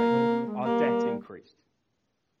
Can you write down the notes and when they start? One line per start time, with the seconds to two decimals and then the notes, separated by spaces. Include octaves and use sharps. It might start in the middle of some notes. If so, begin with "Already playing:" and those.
Already playing: A#3
0.09 C3
0.27 C3
0.46 G#3
0.65 G3 A#3
0.84 G3
1.02 G3